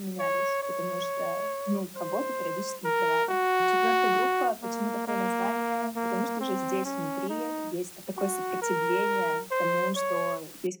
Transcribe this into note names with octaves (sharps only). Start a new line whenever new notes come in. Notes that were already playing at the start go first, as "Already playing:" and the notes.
C#5
C#5
C5
A#4
F#4
A#3
A#3
A#3
C4
C#4
D#4
F#4
A#4
C5
C#5